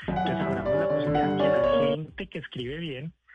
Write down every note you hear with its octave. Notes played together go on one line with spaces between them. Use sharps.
F#2
F#5
E3
G2 E5
G3
D5
C#4
D3 D5
D3
F#5
G2
C#4 D5
B2
C#5
A#3